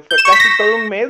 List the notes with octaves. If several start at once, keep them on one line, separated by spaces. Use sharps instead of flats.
G6
E7
C#6
B6
A#6